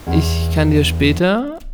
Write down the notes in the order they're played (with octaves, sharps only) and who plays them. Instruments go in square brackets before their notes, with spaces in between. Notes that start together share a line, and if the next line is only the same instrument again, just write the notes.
[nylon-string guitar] E2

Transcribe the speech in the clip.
Ich kann dir später